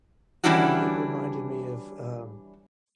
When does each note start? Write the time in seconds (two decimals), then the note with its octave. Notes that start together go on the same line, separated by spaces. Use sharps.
0.44 E3 G3 C#4 D4 E4 F#4